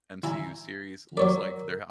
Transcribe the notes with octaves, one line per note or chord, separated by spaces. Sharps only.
E4 G#5 A#5
F#3 A#4 C#5 D5